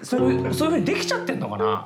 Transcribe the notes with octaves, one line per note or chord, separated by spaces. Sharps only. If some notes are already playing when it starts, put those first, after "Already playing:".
F#2 C3 F#4
F3
A4